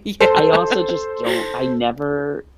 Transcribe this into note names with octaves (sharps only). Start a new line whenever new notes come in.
A4 C5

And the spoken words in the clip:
Yeah. I also just don't. I never.